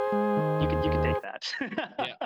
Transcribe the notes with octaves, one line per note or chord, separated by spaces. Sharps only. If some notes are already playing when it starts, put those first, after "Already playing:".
Already playing: G#4 C5
G#3
D#3
D#2
D#2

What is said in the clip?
you could you can take that.